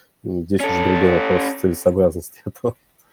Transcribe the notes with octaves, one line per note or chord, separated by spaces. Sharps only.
C#4 A4